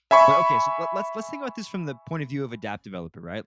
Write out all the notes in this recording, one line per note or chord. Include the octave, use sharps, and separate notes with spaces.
E5 G#5 B5 C#6